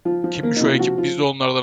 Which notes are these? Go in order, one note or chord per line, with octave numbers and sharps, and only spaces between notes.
F3 F4
F3
A#3
D#4
C3 E4
F4
F3 F#4
F3 F4